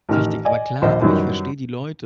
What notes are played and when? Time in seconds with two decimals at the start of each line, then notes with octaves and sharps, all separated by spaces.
0.09 A1 D#3 F6
0.45 D5 D#5 G#5
0.82 A#1 D#2 C5 D#5
1.01 F#2 D#3 E3 F#3 G3